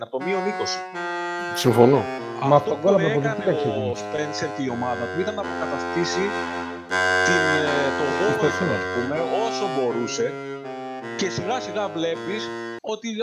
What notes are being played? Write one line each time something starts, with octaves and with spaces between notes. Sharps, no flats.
F#3
F3
C#3
C3
A#2
G#2
G#2
F#2
F2
F#2
F2
F#2
C3
C#3
C3
A#2
G#2
A#2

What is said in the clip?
από το μείον 20. Συμφωνώ. Μα Αυτό αυτόν κόλλα που από το έκανε 3 ο ξεκίνησε. Spencer και η ομάδα του ήταν να αποκαταστήσει την, ε, το Εμπιστοσύνη. γόητρο, ας πούμε, όσο μπορούσε και σιγά σιγά βλέπεις ότι